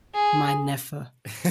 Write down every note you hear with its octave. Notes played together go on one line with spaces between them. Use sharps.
G#4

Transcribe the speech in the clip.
mein Neffe.